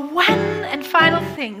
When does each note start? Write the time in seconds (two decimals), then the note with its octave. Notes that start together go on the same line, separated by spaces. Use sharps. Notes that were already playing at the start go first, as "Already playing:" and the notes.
0.28 G2 E3 G3 D4 F#4
1.00 F#2 C#3 G3 E4 G4